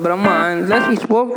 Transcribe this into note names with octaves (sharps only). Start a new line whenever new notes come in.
A3 D4 G4
A3 C4 G4 A#4